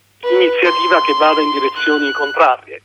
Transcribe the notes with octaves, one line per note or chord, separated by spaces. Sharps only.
B4
C6
F#6